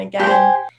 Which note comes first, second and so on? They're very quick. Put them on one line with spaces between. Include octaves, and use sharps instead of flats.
G4 G5 C5 G#5